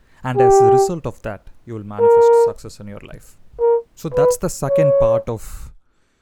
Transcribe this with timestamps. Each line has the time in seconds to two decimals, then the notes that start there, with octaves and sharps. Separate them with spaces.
0.37 G4
1.99 A#4
3.60 A#4
4.14 B4
4.69 C#5